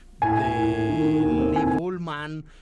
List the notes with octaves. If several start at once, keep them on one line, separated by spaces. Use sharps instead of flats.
A2 G#5
A2
A2
A2
D#3
D#3
D#2
C4
E3 G#5